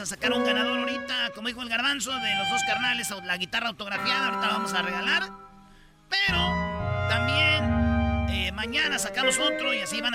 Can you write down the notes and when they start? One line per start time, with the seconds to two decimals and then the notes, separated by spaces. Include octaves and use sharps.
0.24 B3 C#5
2.14 G5
3.95 G3 C4 B5 E6 F6
6.28 D#2 F3 G#3 B5
6.80 F#2 B2 F5
7.60 D2 A#3 G5
8.63 A#4
8.84 G3
9.23 C5
9.39 D#4
9.63 C#5
9.91 D4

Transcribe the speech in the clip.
a sacar un ganador ahorita, como dijo el garbanzo, de los dos carnales, la guitarra autografiada, ahorita la vamos a regalar. Pero también eh, mañana sacamos otro y así van